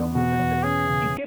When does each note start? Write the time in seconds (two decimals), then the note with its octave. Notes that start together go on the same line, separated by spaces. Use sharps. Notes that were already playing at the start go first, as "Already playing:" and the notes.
Already playing: E2 B3
0.15 B2 F#4
0.39 E2
0.63 C#4 G#4
0.87 C#3